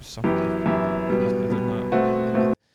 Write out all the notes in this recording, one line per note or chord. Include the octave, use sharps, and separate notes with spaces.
F#2 E3 B3 E4 G4
F#2 E3 B3 E4 G4
B2 G3 B3
B2 G3 B3
B2 A3 C4 F#4
B2 A3 C4 F#4